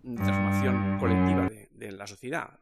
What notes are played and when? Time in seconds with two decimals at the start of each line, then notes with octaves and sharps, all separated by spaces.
0.18 G2
1.01 F#2